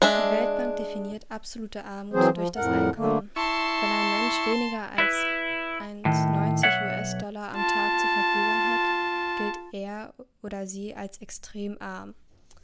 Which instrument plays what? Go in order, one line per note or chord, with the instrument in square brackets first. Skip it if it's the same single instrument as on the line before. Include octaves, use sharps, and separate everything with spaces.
[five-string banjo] G#3 D4 E5
[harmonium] E3 F#3 C4 G#4 C5
F3
F2 A2 A#4 F#5
D3 A3 A#3
[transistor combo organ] E4 C#6 [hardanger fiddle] A5 C6
[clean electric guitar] E4 B4
A2 D#3
B1 C#5 E5 F#5
[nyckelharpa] F4 A5